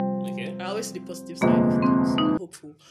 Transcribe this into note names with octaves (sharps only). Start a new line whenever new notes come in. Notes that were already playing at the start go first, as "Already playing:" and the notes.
Already playing: C3 F3 G3 C4
G1 F2 C3 F3 G#3 A#3
C4
D#4